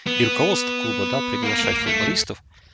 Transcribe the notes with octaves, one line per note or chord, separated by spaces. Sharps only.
B3
A#3
A#3
A3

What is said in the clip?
и руководству клуба, да, приглашать футболистов